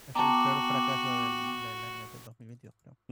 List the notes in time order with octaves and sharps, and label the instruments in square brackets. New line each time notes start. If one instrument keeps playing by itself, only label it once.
[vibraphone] B3 G5 D6 [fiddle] F#4 [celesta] A5 A#5